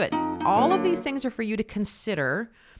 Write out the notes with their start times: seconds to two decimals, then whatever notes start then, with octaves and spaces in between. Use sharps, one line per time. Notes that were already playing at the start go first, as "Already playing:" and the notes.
0.12 F2 D#4
0.40 D#4
0.55 D3 F#3 A#3
0.70 D4